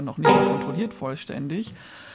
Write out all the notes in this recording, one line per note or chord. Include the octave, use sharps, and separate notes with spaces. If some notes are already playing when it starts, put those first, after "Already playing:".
G3 B3 G#4 A#4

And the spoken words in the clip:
noch nicht mal kontrolliert vollständig.